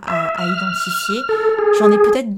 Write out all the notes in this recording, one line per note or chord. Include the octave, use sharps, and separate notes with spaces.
E5
F6
A4
G#4